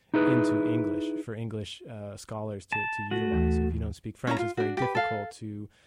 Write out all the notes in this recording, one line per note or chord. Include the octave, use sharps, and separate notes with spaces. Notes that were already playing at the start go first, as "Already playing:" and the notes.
D#4 E4 G#4 B4
A5
A3 F#4
D#2 E3
C#4 E4 C5 A#5
F4
D4 F#4
G4 B4
A4 F5